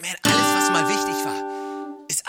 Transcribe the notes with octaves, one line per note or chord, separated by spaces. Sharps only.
D4 G4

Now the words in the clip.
man, alles, was mal wichtig war, ist